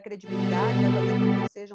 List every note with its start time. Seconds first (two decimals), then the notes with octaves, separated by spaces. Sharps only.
0.22 B2 G3 B3 A4
1.11 G4